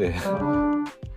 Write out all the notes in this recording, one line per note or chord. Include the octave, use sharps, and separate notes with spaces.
G3
C#3
D4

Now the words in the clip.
で、